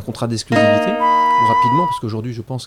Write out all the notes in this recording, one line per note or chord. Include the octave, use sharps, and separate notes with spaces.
A#3 D#4
B5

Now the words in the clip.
contrat d'exclusivité? Ou rapidement Parce qu'aujourd'hui, je pense